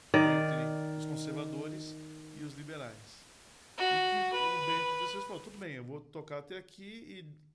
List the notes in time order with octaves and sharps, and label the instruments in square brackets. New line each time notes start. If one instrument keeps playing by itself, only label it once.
[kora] D#3 D5
[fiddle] F#4
B4